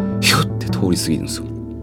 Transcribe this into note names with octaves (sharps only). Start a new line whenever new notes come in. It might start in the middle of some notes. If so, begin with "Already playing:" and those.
Already playing: G3
A2
A2
A2
A#2 F#3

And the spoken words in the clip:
ヒュッて通り過ぎるんですよ。